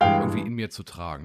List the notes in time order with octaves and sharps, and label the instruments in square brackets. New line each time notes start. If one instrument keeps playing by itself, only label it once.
[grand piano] G2 E3 G#3 F5 G5